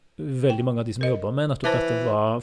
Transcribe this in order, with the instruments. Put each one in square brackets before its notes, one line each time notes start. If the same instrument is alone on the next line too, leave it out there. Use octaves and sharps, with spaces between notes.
[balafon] G5
A#4 D#5
[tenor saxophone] E3 [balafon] C5 A5 D6